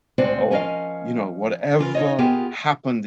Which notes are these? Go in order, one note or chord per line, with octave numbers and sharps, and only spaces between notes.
D2 G#3 C4 C5 D5 F#5
F3 C#4 A#4 D#5 F5
E3 F4 A#4
D#4 C#5 D#5
B3 F4 G4 G#4 A#4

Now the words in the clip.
Or, you know, whatever happened